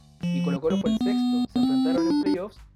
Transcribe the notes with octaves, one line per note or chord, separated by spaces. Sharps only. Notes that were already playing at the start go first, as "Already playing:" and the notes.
F3
G3
A3
B3
B3
C4
E4
D4
D4